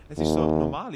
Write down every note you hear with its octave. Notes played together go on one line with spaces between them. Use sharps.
D#2